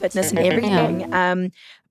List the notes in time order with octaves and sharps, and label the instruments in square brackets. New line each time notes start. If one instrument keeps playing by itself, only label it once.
[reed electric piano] G#2 [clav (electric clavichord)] D#3
[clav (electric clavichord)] E3
[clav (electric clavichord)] D#3 [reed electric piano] B3
[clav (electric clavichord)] G#3
[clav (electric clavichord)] A#3 [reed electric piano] E4